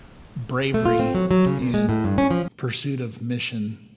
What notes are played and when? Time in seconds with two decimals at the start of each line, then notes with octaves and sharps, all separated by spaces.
0.74 A3
0.85 F4
1.00 C4
1.15 F#3
1.31 F#3
1.46 C#3
1.61 A#2
1.74 G#3
1.89 A2
2.04 G2
2.18 C#4
2.31 F3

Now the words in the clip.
bravery in pursuit of mission